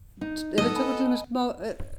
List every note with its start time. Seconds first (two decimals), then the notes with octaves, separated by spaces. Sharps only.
0.21 D#4
0.58 G#2 F#3 G#3 B3 A4 D#5
0.76 G#5 A5 B5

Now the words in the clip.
ef við tökum til dæmis uh,